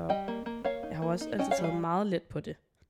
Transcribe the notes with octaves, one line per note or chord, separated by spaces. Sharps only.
G3 D#5 G5
A#3
A#3
A#3 C#5 F5
D#4
A#3
D#4
C#4 D#5 G5
C#5 F5
G3
F5 G#5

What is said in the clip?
Og jeg har jo også altid taget meget let på det.